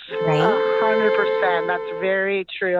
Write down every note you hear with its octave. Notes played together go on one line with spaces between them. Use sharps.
A4 C5